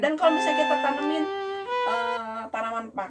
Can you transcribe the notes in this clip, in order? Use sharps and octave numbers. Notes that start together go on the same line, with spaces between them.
C4 A5
G4
B4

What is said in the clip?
dan kalau misalnya kita tanemin uh, tanaman